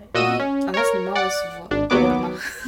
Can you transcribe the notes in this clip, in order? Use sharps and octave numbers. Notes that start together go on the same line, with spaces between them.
A#2 F#4 D#5 E6 D#7
C#4
A#4 C#5
D5 F#5
G#1 D4
D#2 F#3 B3 D6